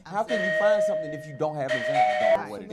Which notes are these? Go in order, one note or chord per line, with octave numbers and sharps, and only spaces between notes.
D#5
D#5
F#5
D#5
E5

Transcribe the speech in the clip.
How can you find something if you don't have an example, don't know what it